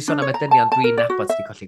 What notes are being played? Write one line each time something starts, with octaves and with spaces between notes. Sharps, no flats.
D4
C#5
A#5
A5
A5
A#4
D5
F#4
E5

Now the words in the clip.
sôn am y dynion dwi'n nabod sydd wedi colli